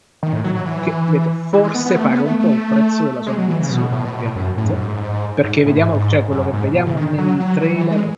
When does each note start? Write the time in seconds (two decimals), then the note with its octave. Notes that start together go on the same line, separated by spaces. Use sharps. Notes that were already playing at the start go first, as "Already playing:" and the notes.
0.23 D#3
0.33 A2
0.44 F#3
0.55 F#3
0.66 E3
1.53 E3
1.64 G#3
1.74 B3
1.86 B3
1.96 A3
2.11 B3
2.25 A3
2.39 A3
3.26 G#3
3.38 F#3
3.48 E3
3.60 C#3
3.70 B2
3.92 A2
4.05 B2
4.14 A2
4.36 F#2
4.57 A2
4.65 G#2
4.74 F#2
4.82 G#2
5.44 G#2
5.66 A2
5.77 G#2
6.31 F#2
6.53 G#2
6.74 B2
6.85 C#3
6.96 D#3
7.18 F#3
7.40 F#3
7.61 E3
7.76 E3
7.91 G#3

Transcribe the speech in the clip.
Che ripeto, forse paga un po' il prezzo della sua ambizione, ovviamente. Perché vediamo, cioè quello che vediamo nel trailer